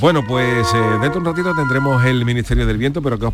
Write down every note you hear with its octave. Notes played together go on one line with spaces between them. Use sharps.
B4 A#5
F4 A#4 C#6
B5 F6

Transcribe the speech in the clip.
Bueno, pues eh, dentro de un ratito tendremos el Ministerio del Viento, pero ¿qué os